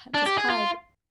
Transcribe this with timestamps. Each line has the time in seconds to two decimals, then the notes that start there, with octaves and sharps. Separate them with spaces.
0.14 D4
0.26 G4
0.38 G#4
0.50 F4